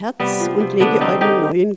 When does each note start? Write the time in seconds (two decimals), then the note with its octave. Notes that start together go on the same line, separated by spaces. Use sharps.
0.20 C3 G3 B3
0.40 F3
0.60 C3
0.80 D3 B3 D4
1.01 G3 C4 D#4
1.21 D3 D#4 G4